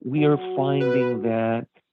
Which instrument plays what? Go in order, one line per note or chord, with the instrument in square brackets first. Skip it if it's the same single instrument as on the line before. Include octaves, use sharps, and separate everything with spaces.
[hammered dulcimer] F#3
[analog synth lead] B4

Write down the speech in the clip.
we are finding that